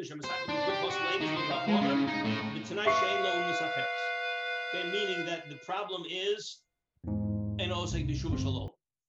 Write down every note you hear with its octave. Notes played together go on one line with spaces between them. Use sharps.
C5
D4
G4
F#4
D#3
C5
F5
G#3
C#3
D#4
A2
B4 E5 F5 C#6 C7
E2 G#2
C2
G1 C4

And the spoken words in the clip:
Shemasatu B'Gud Post Latest Mid Rabbanon B'Tanai Shein Lo Unus Acheres. Okay, meaning that the problem is en osek b'shuva shalom.